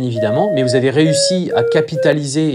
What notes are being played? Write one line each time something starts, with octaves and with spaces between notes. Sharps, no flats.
D#5
C#5
A#4
C5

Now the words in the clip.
évidemment, mais vous avez réussi à capitaliser